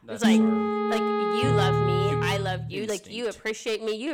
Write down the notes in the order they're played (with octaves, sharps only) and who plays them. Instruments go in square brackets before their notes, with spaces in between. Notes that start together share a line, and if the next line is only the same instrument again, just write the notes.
[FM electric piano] A3 [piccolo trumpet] G#4
[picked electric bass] D#2 A#2